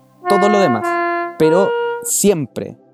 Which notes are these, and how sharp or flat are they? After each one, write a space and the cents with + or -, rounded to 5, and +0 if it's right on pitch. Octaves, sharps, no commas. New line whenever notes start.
F4 +45
F4 -25
A#4 +25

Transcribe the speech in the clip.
todo lo demás. Pero siempre